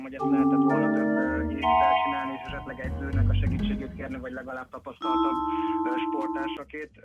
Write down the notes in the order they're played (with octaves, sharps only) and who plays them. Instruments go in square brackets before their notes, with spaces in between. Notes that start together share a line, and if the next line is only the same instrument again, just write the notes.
[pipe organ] D3 C4 C#4 G4
A3 D#4 A#4 D5
D#2
E5 F#5 G#5 A#5 C6
[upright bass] D3
D#2
F#1
E2
G#3
[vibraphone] D#4 E4 A5 C6